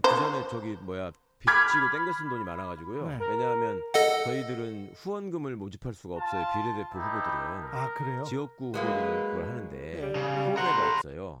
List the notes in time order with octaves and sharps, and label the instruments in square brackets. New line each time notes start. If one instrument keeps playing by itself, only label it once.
[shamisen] C5
[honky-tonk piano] B5 D6 F6 G#6 B6
[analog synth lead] A#4
[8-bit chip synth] A4 D#5 F#5
[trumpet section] F4 A5
D#4 E4 G4 B4 A5
A#4
[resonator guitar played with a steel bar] F#3 G#3 A#3 [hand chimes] G#4 [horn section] B4
[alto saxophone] G3
[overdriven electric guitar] C#3
[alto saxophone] G3
[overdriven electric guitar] A#4 C5 [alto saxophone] F#5
[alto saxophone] A4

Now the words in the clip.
그 전에 저기 뭐야 빚지고 땡겨 쓴 돈이 많아가지고요. 네. 왜냐하면 저희들은 후원금을 모집할 수가 없어요. 비례대표 후보들은. 아 그래요? 지역구 후보들은 그걸 하는데 네. 후원회가 없어요.